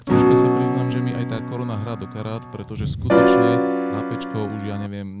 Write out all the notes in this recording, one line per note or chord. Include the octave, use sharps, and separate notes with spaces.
B2 F#3 C#4
F#3 C#4 F4 B4 D5